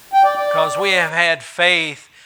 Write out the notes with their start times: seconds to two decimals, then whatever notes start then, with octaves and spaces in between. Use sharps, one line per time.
0.13 G5
0.24 D5
0.35 D5